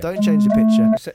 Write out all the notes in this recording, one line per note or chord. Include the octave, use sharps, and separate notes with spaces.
G#3
A3